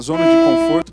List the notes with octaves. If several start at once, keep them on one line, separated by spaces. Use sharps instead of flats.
E4